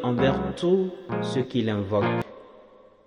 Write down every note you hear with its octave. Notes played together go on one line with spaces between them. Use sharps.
C#2 C#3 F#3
A#2 F3 G#3
A#2 F3 A#3 D4 F4